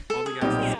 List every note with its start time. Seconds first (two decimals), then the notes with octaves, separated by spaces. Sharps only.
0.10 A4
0.26 G#4
0.41 B1 A#2 G3 C4 D#4 G4